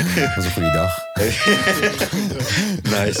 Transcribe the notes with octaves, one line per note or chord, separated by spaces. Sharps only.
F5
E5
D#5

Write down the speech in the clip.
dat was een goede dag. Nice.